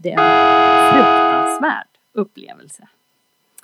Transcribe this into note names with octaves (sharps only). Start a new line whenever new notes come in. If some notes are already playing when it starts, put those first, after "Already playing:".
E4 G#4 F5 F#5